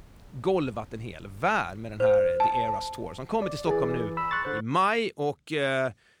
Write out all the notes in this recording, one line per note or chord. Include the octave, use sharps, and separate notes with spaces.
C5
A5
D5
E3 G#4 D5
B5 E6
C6 C#6 F#6 A6
D3 C5